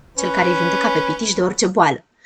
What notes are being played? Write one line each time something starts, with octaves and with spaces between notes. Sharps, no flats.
C#4 B4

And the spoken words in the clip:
cel care vindeca pe pitiș de orice boală.